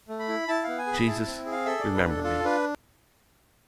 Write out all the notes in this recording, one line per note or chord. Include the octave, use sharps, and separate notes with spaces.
A3
B5
E4
E4 A5
B3 F5
G#5
G#4
B5
E4 A5
C4 A5
G#4
F5
A4 E5
D4 D5
B4
D4 A4
F4 A4
D4 B4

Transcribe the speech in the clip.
Jesus, remember me.